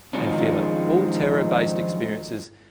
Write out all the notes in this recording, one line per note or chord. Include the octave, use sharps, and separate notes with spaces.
D#3 F3 F#3 G#3 C#4 D4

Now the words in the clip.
and feel it. All terror based experiences